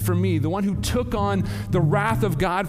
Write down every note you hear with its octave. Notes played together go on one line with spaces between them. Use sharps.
G#2
A1 D#2 D4
F#1 E2 G#2
G#2 D3
G2 B2 A3 D4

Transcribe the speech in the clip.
for me, the one who took on the wrath of God